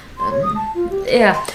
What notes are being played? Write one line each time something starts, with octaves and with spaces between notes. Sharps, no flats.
C6
C#5
D#6
A5
F4
G4
B4
D#5
C6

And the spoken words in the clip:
Ähm, ja,